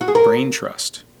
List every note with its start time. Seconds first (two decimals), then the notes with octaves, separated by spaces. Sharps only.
0.01 F#4
0.08 G#4
0.15 A#4